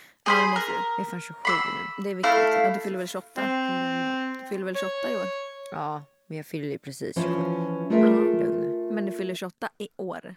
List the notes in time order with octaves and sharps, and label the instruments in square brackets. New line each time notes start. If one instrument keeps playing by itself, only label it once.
[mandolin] G#4 C5 B5
A#4
B5 C6 E6
A3 E4 F5
[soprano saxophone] C4
C#5
[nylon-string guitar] E3 F3 C#4 F4 C5
A3 F4 G#4 A#4 E5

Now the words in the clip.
Ja det måste du. Jag är fan 27 nu. Det är viktigt. Ja, du fyller väl 28? Fucking gammal. Du fyller väl 28 i år? Ja men jag fyller ju precis 27. Ja. Lugn. Men du fyller 28 i år.